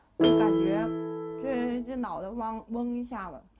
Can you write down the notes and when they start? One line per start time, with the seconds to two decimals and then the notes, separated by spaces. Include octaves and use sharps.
0.20 E3 E4 A4 G7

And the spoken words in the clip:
就感觉这这脑袋嗡嗡一下子，